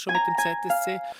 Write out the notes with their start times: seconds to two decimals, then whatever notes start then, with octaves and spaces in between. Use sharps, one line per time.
0.09 G#5
0.15 A#5
0.38 G#5
0.70 F5